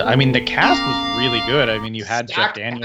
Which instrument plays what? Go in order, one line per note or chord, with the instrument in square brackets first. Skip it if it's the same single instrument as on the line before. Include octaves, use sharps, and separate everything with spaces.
[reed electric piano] B3 A4
[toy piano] C#4 [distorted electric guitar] F5 [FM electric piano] A#5 D6 A#6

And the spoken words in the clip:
I mean, the cast was really good. I mean, you had Stacked, Jeff Daniels.